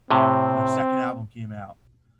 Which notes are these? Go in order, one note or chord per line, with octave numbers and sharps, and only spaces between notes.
A2 C3 C4